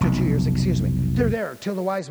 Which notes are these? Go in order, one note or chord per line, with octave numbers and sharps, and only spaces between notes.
F1 B1